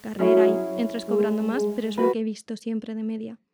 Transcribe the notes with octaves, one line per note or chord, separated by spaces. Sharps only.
F#3 C#4 E4 G#4
G#3
G#3
F#4 B4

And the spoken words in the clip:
carrera y entres cobrando más, pero es lo que he visto siempre de media.